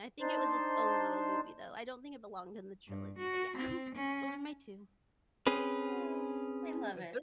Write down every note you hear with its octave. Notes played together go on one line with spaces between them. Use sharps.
D4 D#4 C5 A5 C6
G2
F#4
C4
C#4
C4 C#4 G#4 B4